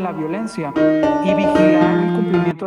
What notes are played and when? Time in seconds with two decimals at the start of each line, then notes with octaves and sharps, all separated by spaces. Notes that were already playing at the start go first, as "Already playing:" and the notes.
Already playing: G3
0.76 D#3 D#4
1.03 D4
1.28 D4
1.44 D4
1.55 D#3 D#4
1.81 F3 F4
2.34 F3 F4